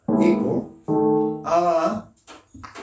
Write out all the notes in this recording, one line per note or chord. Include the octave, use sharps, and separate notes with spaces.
D#2 D#3 G#3 B3 E4
D#3 A3 D#4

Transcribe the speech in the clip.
Ego, aber